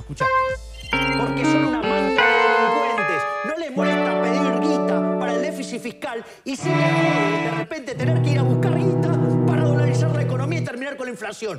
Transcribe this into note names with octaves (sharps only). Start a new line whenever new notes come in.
C5
C#3 C4 A#4
D#4
G3 A4
A#3 B4 C5 F#5 C6
G#4 D5
F#3 D4 A4 D5 E5
D3 E3 E4
B2 D#3 E3